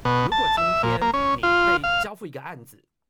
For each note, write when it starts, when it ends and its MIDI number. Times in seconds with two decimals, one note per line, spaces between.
0.05 0.27 47
0.32 0.56 81
0.57 0.82 76
0.83 0.97 46
1.02 1.11 58
1.14 1.35 61
1.43 1.77 65
1.84 2.03 77